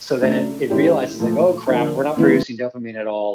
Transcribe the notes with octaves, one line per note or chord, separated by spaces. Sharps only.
C#3 F#3 A3 D4
D#3 G#3 C#4 E4 G4
A#2 F3 A3
D3 F3 A#3 D4
C#3 E3 G#3 B3 E4